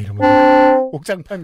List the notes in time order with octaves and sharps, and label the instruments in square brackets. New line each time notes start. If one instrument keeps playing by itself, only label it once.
[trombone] C4 [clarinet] D4